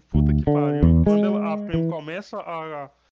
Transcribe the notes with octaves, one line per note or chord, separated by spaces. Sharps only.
D2
D3
E2
G#3
E3